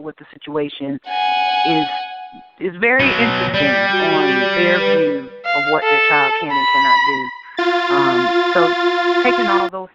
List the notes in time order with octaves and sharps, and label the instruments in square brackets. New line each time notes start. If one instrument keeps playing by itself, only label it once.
[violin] F#5 G#5
[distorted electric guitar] B2 F#3
[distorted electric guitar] G3 [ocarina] D5
[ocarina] F#4
D5
B4
[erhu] F5
A4
B5
[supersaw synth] F4 A6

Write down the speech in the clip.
with the situation is is very interesting on their view of what their child can and cannot do. Um, so taking all those